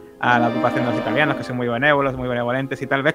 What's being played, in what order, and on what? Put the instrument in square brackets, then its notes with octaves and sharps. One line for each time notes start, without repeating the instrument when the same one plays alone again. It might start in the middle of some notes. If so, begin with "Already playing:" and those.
[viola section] A#3 C4 D5 [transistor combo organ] D#4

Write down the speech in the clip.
a la ocupación de los italianos, que son muy benévolos, muy benevolentes y tal vez